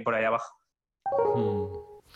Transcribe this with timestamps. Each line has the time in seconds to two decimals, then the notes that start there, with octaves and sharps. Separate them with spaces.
1.06 G5
1.12 C#5
1.19 A#4
1.25 G#4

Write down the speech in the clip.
por ahí abajo. Hmm.